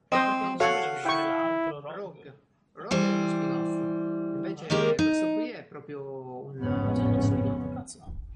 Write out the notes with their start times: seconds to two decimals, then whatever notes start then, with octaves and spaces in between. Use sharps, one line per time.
0.12 C4 C5 D#5
0.60 F#4 A4 C#5 F5 F#5
1.05 E4 G5 C#6
2.91 E3 G3 C5
4.70 D#3 G#3 A#3 G4 A#4
4.99 D#4
6.62 A1 F2 G#2 C#3 B3 C#4